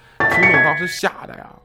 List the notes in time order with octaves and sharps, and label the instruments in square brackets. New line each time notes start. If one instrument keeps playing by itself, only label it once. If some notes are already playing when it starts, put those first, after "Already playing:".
[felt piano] A6
B6
C#7
G#6